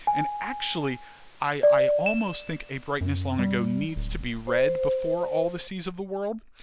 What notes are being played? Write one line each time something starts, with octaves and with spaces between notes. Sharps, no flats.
G#5
D5
E7
F#2
G3
D1
C5